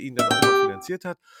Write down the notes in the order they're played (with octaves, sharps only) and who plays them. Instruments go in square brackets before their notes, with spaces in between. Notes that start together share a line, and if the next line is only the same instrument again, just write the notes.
[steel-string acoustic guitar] E5
G5
G4